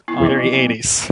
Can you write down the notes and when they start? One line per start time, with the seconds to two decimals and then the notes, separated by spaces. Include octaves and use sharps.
0.08 B3 E4
0.23 F#3
0.38 F#3
0.53 B3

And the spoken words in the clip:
uh, Very 80s.